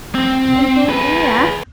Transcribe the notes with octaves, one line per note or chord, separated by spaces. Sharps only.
C4
G#4 B4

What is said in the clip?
untuk ini ya,